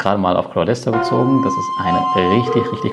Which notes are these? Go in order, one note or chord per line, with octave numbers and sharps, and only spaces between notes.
F4 F#4 C6
F#5
A4 A#4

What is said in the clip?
gerade mal auf Crowdestor bezogen, das ist eine richtig, richtig